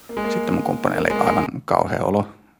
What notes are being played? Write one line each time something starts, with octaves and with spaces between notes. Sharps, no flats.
A#3
G#3
A#3
A#3
G#3
A#3
G#3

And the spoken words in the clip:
sitten mun kumppaneille aivan kauhea olo.